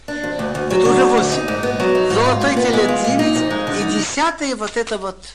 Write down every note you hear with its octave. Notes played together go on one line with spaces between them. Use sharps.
D4
F2
D2
D2
F#3
D3
D2
D2
D#4
G#2
B3
F#3
D#4
G#2
F4
A#2
B3
G#3
F4
A#2
D#4
F2
G#3
D3
D#4